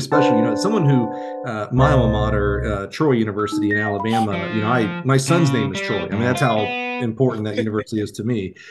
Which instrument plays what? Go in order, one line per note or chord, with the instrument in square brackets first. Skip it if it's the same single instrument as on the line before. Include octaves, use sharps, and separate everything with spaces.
[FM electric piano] D4 B4 C5 F#5 A5
C2 B2 C5 D#5 A6
[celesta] E6
D#4
A#6
F5
B5
G5
[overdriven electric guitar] F3
C#3
G3
G2
F4
B3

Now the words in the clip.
special you know someone who uh, my alma mater uh, troy university in alabama you know i my son's name is troy i mean that's how important that university is to me